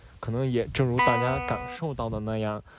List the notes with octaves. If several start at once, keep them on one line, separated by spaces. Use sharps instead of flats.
B3 B5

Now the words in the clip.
可能也正如大家感受到的那样，